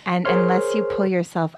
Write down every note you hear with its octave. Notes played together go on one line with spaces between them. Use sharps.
G#4 A#4 C5 C#5 C6 F6